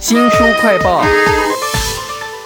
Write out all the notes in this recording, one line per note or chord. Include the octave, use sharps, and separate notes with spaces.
D#5
D#4 G#4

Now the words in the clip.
新书快报：